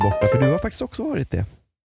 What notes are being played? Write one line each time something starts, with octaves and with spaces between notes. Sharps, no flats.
A5
D#5
C5
A4
D5